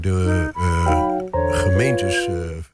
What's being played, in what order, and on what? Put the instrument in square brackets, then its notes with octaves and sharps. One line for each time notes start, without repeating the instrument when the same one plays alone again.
[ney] D#4
B5
[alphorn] F#3 [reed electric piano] D#4 F5 G5
[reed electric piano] E2 C5 A#5 [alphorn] D3 [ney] C#5
[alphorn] F4 [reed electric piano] B4